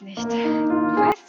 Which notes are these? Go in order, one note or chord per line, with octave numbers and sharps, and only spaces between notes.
A#3
D#4
F4
G#4